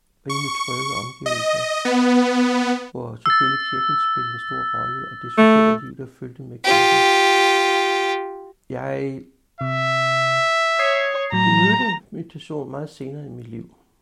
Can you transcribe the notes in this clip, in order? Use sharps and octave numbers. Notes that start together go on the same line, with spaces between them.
C#6
D#5
B3
E6 A6
A3
F4 G4
C3 E5
C#5 D#6 G#6 C7
A2 F#3 A#5